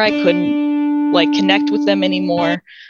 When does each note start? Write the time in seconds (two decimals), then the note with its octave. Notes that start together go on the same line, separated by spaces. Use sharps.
0.06 D4
2.38 D4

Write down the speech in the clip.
I couldn't like connect with them anymore.